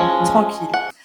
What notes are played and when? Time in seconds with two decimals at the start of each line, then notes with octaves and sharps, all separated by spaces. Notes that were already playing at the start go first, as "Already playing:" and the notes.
Already playing: F3 G#3 C#4
0.74 F#5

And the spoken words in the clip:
tranquille.